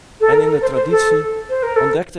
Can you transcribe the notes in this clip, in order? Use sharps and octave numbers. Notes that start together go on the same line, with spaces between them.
A4
A#4
A#4
C5
C5
A4
C5
A#4
A4